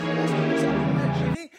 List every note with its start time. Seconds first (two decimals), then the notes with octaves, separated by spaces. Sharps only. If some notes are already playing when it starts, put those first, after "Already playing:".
Already playing: E3 A#3 D#4 G#4 C#5
0.25 D#3 A#3 C#4 E4 G4
0.65 E2 C#3 E3 G3